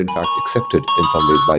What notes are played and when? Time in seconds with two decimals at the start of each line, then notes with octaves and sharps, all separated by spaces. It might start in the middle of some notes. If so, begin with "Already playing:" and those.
Already playing: A#4
0.08 G#5 B5
0.24 A#5 C#6
0.88 A#5 C#6
1.03 B5 D#6
1.19 C#6 E6
1.31 F#6
1.35 C#6 E6